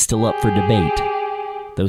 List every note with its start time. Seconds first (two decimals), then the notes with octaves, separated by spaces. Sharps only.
0.17 G4 G#4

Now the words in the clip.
still up for debate, though